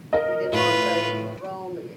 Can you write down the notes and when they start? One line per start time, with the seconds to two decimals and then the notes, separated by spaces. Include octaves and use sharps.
0.13 A#4 D#5
0.52 A2 F4 B4